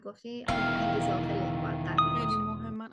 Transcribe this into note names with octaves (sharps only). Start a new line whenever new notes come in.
E1 D#3 B3 E4 F5 G5
D#6